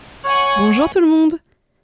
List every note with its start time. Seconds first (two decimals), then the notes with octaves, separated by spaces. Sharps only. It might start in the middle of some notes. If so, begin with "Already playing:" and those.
0.24 C#5 F#5 G#5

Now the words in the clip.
Bonjour tout le monde